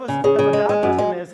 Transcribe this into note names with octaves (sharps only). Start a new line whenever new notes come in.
C#3
C#3 G#4
C#3
G#3
G#3
F#2 F#4
G#3